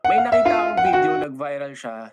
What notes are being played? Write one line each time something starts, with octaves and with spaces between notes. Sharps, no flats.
F#5
F5
E5
F4 F5
F#5
G5
F#4 F#5